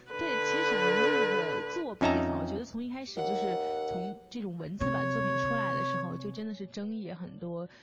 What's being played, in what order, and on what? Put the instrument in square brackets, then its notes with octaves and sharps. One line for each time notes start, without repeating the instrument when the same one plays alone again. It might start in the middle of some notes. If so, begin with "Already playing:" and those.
[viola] D3 B4
[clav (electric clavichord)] F2 C#4 D#4 E5 A5 A#5
[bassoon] D#2 [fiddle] F#5
[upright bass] C3 C4 [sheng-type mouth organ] C#5